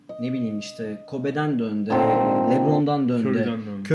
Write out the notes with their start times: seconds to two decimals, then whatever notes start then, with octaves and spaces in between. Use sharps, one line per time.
0.09 D#5
1.90 A#2 D3 D#3 C4